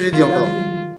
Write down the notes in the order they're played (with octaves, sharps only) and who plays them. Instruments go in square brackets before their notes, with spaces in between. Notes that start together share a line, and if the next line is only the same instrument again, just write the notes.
[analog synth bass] D#3 [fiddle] F4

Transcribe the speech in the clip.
j'ai dit encore?